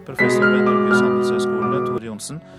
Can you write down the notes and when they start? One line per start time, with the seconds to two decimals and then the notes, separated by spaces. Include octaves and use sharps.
0.19 B2 G#3 B3 B6
0.42 F6
0.66 D6
0.91 B2 G#3 B3 F6
1.61 B2 G#3 B3 D6